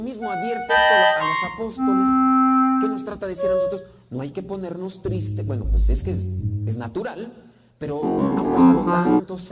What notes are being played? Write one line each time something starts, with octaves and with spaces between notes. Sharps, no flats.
F#5
D#5 G5 A5 B5 G6
A#5 C6 C#6
C4
C#5
G#2
G#1
F#2
G#2
F#1
C#2
G1
E1
F2
G1
F3
B1